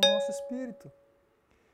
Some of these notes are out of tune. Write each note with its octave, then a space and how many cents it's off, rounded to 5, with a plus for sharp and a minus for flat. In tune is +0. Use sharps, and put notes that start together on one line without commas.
C#5 +20 G#5 +0